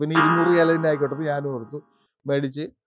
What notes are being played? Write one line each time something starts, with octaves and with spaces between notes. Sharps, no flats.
C#3 G3 G#3 A#3